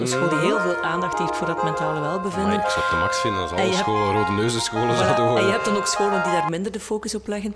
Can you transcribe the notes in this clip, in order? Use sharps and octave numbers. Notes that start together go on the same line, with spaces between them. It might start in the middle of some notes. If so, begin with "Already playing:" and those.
C5 F5
A#4 D#5
F4 A#4
D#4 G#4
F4
F4 A#4
G#4 C5
G#5
C5 F5
D#5 G#5
G#5
C5 F5
F5 A#5
G#5 C6
G#5 C6
F5 A#5
D#5 G#5
C5 F5
D#5 G#5
F5 A#5
G#5 C6